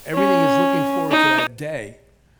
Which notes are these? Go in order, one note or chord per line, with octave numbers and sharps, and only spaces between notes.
C#4
D#4